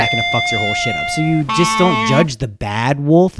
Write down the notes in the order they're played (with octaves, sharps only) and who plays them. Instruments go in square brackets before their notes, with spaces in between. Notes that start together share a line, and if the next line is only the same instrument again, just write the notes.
[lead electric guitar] F5
A3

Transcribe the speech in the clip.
back and it fucks your whole shit up. So you just don't judge the bad wolf.